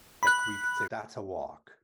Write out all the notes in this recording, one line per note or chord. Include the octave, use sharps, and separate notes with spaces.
B5 F#6